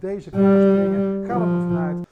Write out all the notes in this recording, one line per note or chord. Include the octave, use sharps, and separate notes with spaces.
G3
F3